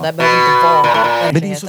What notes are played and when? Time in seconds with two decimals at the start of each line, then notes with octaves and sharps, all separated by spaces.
0.20 B2
0.84 A#2
0.94 A2
1.04 A#2